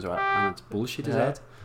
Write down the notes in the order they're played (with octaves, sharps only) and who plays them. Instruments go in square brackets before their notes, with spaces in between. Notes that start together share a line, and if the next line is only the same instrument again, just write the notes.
[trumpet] G4